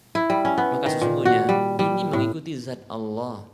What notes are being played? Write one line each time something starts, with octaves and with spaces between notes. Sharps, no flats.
E4
G3
C#4
B3
D#3
A#2
F#4
G3
G3
A2